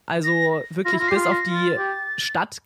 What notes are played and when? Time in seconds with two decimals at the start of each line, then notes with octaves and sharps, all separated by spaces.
0.24 A#6
0.85 F4 A#6
0.93 E4
0.98 F4 A#6
1.08 G4 C7
1.16 F4
1.23 C7
1.32 A#6
1.46 F4
1.55 A6
1.77 G4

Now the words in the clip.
Also wirklich bis auf die Stadt